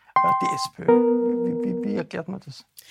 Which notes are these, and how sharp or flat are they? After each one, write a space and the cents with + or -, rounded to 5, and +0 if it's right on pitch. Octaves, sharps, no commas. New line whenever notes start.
G5 -10 C6 +0
B3 +0 A#4 +0